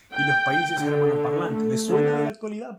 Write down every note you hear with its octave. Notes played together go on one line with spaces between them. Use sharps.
G5
D3
A3
D3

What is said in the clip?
y los países germanoparlantes. ¿Les suena de la actualidad?